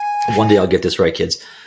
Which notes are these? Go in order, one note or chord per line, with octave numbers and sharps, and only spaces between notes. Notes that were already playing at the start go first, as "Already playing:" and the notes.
Already playing: G#5